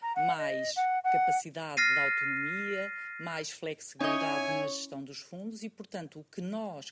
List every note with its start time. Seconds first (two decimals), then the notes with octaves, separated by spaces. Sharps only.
0.02 A#5
0.15 F#5
0.37 D#5
0.76 F#5
1.04 F#5
1.77 F6 A6 A#6 C7 D#7
4.00 C#4 D#4 E4 C#5 D#5 E5 G#5